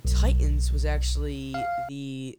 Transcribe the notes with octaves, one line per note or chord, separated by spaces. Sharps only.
B1
F5